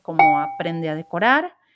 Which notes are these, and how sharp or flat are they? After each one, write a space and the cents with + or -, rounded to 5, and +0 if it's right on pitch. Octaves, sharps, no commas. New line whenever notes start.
G5 +25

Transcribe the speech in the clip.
como Aprende a Decorar.